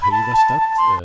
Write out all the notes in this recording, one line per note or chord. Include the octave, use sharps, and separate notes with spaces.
B5
A5
A5
A5
C6